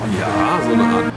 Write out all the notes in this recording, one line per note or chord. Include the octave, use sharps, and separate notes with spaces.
D#4
A#3